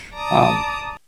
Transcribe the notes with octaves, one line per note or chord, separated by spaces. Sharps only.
D5 A5 A#5 D#6